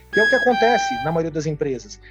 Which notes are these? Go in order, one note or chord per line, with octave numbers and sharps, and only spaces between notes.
G#6
G5